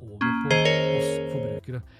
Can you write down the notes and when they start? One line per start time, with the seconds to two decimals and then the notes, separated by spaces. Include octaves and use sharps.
0.21 A#3 C#4
0.50 D#3 G#4 C5
0.65 A#4 C#5